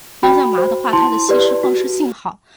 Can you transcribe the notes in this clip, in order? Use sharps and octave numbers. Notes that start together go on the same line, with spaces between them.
F#4 G5 B5
C5
E4 A5 C6
G4 B4 D5
F#4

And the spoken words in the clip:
那像麻的话，它的吸湿放湿性好。